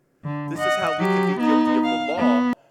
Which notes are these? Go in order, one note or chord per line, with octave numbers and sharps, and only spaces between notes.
D3
D#5 F#5
F#3 G4
B3 D#4
F5
B3